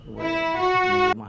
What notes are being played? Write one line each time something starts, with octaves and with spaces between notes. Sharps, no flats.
E4
F#4